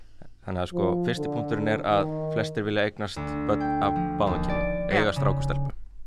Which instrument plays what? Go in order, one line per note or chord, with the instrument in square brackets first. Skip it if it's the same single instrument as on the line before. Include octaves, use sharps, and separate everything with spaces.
[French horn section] F3
D3
D#3
[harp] D2
G5
F3
D#2
D5
C#3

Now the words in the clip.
þannig að sko fyrsti punkturinn er að flestir vilja eignast börn af báðankynjum Já. eiga strákustelpu